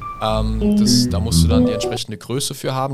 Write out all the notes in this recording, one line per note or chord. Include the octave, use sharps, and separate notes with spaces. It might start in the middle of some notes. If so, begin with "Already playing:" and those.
D6
A1
G#3
B2
F2
E2
B3
D5
F#4